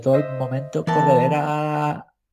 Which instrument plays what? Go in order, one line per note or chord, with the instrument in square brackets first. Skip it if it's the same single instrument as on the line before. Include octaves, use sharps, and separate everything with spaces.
[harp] C5 D#5 E5
[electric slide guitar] E3 A#4 G5 [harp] B3 [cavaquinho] D5 E5 A5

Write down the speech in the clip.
todo el momento corredera